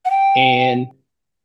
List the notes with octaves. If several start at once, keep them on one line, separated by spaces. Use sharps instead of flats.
F#5
G5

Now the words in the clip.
and